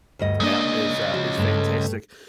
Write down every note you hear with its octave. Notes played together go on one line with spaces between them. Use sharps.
D2 G2 D#5
C#3 G#3 A#3 D4 D#5
F3 F#4
G2 A3 A4